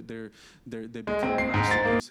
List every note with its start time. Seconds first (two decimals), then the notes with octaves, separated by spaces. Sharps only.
1.07 G#3
1.23 C4
1.38 C7
1.54 G#2
1.71 A6
1.85 A#3